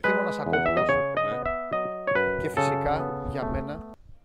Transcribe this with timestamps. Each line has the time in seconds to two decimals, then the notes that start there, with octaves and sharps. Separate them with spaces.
0.04 G#3 B4
0.46 E2
0.53 F#5
0.66 E5
0.77 D#5
0.89 C#3 C#5
1.17 D#5
1.32 B3
1.46 E5
1.73 F#3 D#5
2.07 C#5
2.15 F#2 B4
2.57 C#3 A4
3.00 B3
3.42 A3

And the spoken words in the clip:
Κίμωνας Ακόπουλος. Ναι. Και φυσικά για μένα,